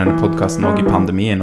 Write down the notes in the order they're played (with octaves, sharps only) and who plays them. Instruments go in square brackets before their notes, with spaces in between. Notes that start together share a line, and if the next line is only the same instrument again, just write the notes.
[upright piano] E3
G#3
G3
E3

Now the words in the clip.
denne podkasten òg i pandemien,